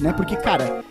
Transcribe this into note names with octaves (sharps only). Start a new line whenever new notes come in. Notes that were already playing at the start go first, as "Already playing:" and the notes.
A1 D2 D#3 A5 F6
A#4 F#5
C5 C#5 F#5 G#5 D#6 C7
A#3 F#4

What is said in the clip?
né? Porque, cara,